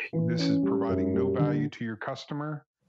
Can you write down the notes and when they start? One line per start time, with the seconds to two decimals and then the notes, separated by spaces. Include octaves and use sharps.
0.13 E3
0.39 C#4
0.63 G3
0.89 F#2
1.14 G3
1.39 D3